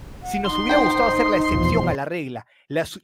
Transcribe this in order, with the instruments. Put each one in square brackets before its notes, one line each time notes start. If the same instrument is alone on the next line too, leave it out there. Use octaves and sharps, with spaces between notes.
[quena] F#5
[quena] D#4 [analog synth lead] C6
[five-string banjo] C5 G5
[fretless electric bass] E2 B2 F3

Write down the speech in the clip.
Si nos hubiera gustado hacer la excepción a la regla, la,